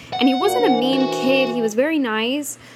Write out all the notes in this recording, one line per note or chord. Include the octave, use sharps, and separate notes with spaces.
F#5
A#2 A#3 F#4
E3 D4 A#4 C5
F#4